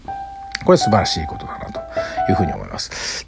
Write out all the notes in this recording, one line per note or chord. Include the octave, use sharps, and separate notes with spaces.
G5
F#5
G5
E5
E5
F#5
G5